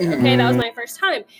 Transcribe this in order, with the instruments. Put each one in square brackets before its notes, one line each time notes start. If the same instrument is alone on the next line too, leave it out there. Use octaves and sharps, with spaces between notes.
[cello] B2